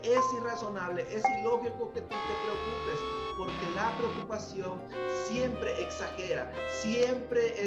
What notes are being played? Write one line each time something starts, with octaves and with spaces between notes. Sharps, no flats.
C6
G5
A4 G#5 C#6
E3 G3
F#4 C5
D5 D#5
C5 E5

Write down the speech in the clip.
es irrazonable, es ilógico que tú te preocupes, porque la preocupación siempre exagera, siempre